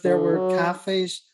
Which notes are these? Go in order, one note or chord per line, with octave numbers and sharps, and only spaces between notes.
D3
F#3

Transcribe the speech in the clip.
There were cafes,